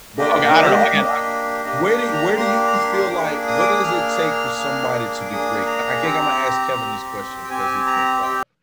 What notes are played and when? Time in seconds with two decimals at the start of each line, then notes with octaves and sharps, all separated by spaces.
0.18 A#3 D4 G4 D#5
0.28 D5
0.40 D#5
0.91 A#3 D4 G4
1.63 A#3 D4 G4 D#5
1.89 G5
2.13 A#5
2.37 A#3 D4 G4 C6
2.67 A#5
2.74 C6
2.92 C6
3.10 A#3 D4 G#4 D6
3.47 D#6
3.59 D6
3.72 D#6
3.83 A#3 D4 G#4 F6
4.56 A#3 D4 G#4
5.20 D6
5.30 A#3 D4 G#4 D#6
5.67 A#5
6.02 C4 G4
6.76 C4 G4
7.44 G5
7.49 C4 G4 G#5
7.86 A#5
8.22 C4 G4 G5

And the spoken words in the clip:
But Okay, I don't where know. do you- Again, where do where do you feel like what does it take for somebody to be great? Now, I think I'm gonna ask Kevin this question because he's been quiet.